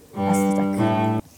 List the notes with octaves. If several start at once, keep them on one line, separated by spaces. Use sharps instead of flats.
G2 G3
A2 A3